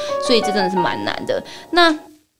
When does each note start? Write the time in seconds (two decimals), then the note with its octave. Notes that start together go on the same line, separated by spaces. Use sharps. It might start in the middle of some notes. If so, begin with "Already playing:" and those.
Already playing: D5
0.08 C#5
0.25 D5
0.43 F#5
0.59 G#5
0.77 A#5